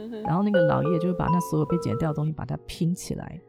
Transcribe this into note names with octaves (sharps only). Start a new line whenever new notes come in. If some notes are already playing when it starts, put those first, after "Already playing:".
G#5
C5
A4
B5
A#4
A#4